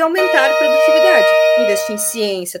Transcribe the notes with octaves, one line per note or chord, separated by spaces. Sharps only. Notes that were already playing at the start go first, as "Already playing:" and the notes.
A#4 D#5